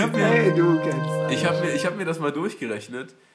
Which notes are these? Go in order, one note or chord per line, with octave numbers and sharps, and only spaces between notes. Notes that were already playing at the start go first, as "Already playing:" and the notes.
D#3 C5